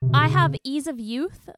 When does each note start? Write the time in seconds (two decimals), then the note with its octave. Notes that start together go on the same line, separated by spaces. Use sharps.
0.02 C3
0.09 B2
0.16 C#3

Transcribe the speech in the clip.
I have ease of youth.